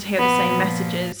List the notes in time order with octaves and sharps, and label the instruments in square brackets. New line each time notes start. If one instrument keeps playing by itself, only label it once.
[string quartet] A#2 F3 B3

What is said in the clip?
to hear the same messages.